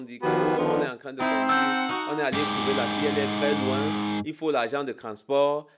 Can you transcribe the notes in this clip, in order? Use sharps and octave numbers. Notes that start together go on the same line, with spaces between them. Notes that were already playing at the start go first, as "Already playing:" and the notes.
D#3 F3 B3 F#4 G4
D3 D#3 F3 B3 D4
C4 D#4 E4
F#5 A5 E6 G6
D#4 F#4
G#2 G4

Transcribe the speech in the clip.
dire que, oh, on est en train de conduire, on est allé trouver la fille, elle est très loin, il faut l'argent de transport,